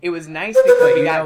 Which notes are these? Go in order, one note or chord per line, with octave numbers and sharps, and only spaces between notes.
C5
B4
B4